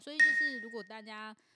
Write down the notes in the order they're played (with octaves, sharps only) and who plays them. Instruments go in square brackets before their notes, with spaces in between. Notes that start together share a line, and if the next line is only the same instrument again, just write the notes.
[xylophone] A#6